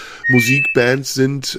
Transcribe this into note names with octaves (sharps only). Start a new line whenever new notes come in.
A#6
D7
E7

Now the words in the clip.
Musikbands sind.